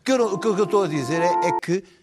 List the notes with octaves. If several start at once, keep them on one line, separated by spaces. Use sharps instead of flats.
C#3 E3 G3 F4
F4
A4
A#4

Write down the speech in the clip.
que eu, o que eu estou a dizer é, é que